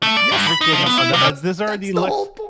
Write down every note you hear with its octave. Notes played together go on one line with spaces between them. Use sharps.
A3
D5
G2
B5
D#4
F3
B3
E4
C3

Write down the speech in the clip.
yes, freaking. yes, uh, that's, this already that's looks.